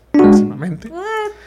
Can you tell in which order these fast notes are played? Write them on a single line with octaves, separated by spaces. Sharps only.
D4 F#4 G#3